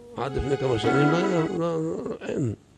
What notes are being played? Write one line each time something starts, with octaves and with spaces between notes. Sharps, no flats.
G#4 F#5
B3 C#4 E4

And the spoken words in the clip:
עד לפני כמה שנים לא היה, לא, לא, אין,